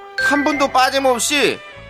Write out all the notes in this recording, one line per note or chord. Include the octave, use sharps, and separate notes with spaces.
C5 G6
B6
E5 G5 C7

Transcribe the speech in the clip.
한 분도 빠짐없이